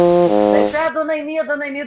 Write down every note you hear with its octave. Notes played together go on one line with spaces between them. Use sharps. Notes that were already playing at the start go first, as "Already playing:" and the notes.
Already playing: F3
G#2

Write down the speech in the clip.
Claro. Daí disse, ah, dona Ininha, dona Ininha.